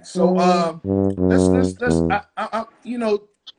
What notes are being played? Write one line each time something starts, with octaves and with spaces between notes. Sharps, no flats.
F#3
G2
F#2
E2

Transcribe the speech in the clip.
So, uh, let's let's let's I, I, I, you know,